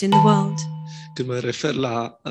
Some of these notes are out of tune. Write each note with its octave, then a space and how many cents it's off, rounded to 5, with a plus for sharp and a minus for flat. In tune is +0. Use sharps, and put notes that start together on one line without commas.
D#3 +0 A5 +0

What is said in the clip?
in the world. Când mă refer la,